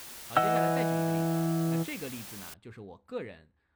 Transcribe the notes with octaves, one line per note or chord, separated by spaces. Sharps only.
E3 D#5 F#5 E6